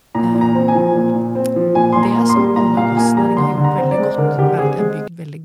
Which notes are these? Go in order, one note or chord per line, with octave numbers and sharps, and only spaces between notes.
A#2 A#5
A#2
A#5
C4
G#5
F3
A#2
A#2
C4
F3
A#2 G#5
A#2 C6
A#5
A#3
C6
G3
A#2 A#5
A#2 F5
A#3 G#5
G3 A#5
D3 C6
D3
A#5
C4
D5
G#3
D3 A#4
D3 G4
C4 G#4
G#3